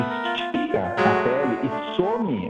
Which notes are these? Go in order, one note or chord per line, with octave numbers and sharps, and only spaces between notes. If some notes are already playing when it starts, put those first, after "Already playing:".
Already playing: A3 B3
A#4
F4
F4
F4
F4
F4
F#3 G#3 F#4
A3
D4
F#4
A3
D4
A3
A3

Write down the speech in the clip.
estica a pele e some